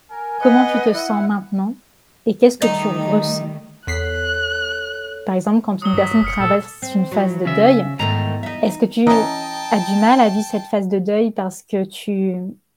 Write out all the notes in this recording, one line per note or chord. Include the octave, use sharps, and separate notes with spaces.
A#4 G#5
B4 D#5 F#5
E4 F#5
D#3 G3 A3 D#4
E2 A4 C#5 F#6 B6 C7
F#3 D#6 G7
G2 D6 B6
F1 D#6 F6 C#7
A#2 A4
C4
F#3 E4
C#3 E5
E2 G#2 D#3 A3 A#5
D#4 E5
E3 C#4 D#5 G5 A5 A#5